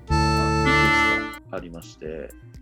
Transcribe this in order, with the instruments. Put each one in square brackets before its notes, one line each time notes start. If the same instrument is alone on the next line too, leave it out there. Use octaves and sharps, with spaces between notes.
[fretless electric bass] D2 [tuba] A2 [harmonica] A4
[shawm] D4